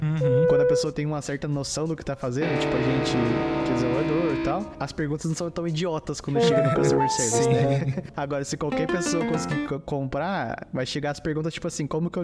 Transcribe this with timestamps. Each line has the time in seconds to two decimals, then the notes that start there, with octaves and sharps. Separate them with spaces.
0.22 B4
2.42 C#2 B2 D3 D#4 E4 G4
6.35 A#3
6.52 E5
6.75 C#2
6.98 A5
7.32 A#3
7.63 C#3
8.72 C4
8.89 F4
9.06 D4
9.21 A#3
9.34 F2
9.51 D4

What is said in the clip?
Uhum. Quando a pessoa tem uma certa noção do que tá fazendo, tipo a gente que é desenvolvedor e tal, as perguntas não são tão idiotas quando chega no customer service, né? Agora, se qualquer pessoa conseguir comprar, vai chegar as perguntas tipo assim, como que eu